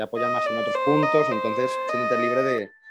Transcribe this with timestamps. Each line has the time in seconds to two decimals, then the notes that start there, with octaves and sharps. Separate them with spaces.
0.17 D#5
0.46 D5
0.75 C5
1.03 D#5
1.32 C5
1.89 D#5